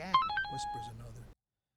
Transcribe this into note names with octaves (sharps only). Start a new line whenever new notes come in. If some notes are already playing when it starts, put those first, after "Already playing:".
C6
E6
G#5
G6
G#5